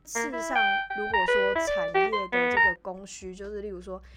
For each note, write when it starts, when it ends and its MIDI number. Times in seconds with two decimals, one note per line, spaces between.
0.15 0.26 58
0.33 0.54 64
0.55 0.82 79
0.90 1.12 79
1.13 1.24 82
1.28 1.53 71
1.55 1.64 64
1.67 1.89 74
1.95 2.06 67
2.13 2.25 84
2.32 2.52 59
2.57 2.68 82